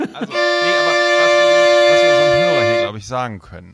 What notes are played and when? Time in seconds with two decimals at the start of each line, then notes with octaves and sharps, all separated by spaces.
0.32 F4 D5